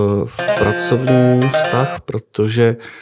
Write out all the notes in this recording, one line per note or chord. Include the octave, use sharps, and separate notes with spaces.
F3
G#3
F3
D#3
C3
D#3
F3